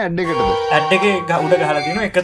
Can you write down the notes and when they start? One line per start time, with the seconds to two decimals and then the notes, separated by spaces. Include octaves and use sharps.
0.25 A#4 B4 G5 C#6
1.36 F#4 G4 F#5
1.73 D6 C7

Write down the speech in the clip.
ඇඩ්ඩකටද ඇඩ් එක ගවුඩ ගහල තින එක